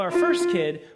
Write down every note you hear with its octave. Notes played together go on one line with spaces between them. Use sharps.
F4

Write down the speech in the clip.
our first kid